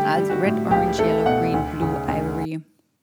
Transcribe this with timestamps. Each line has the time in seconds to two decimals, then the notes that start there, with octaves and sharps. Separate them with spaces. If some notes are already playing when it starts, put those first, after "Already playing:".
Already playing: D3 G3 A3 G4
0.16 G3
0.30 F#4
0.44 A2
0.70 C#2 G4
0.98 A3 A4
1.26 B2 F#5
1.54 D2
1.82 C#3
2.08 D2